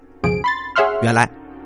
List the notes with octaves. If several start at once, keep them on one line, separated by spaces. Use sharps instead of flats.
C#2 F#2 B2 F3 G#4 D7
B5 C6 A6
G#4 C#5 E5 F#5 C6 F6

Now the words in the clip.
原来，